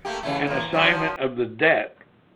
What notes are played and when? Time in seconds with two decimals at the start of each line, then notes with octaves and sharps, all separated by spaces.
0.05 A3 A#3 G4
0.23 C#3 E3 A3
0.47 E3 A#3
0.73 D#3 F3 F#3